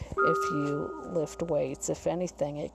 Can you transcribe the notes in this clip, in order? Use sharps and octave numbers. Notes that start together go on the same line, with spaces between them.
G4 D#6 F6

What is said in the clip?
if you lift weights. If anything it